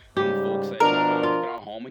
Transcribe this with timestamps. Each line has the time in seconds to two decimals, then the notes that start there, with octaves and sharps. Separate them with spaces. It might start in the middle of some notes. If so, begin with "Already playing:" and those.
0.17 G#2 C#3 G3 G4
0.80 B2 F3 D4 A#4
1.23 F4